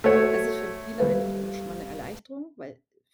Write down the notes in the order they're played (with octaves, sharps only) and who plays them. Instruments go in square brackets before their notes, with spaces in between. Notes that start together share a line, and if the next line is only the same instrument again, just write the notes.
[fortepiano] A3 C#5 [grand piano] F#4 C5
[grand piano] G3 B4 F5